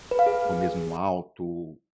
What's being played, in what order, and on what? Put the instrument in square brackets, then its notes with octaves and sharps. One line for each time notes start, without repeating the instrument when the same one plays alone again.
[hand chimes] B4
F5
G#4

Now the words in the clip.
ou mesmo auto,